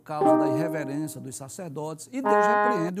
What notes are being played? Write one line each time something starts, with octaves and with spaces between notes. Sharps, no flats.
D#4 G4
G#3 A#5